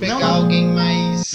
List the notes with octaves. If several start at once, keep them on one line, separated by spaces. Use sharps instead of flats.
A#2 F3 G#3 G#4
C5
A#5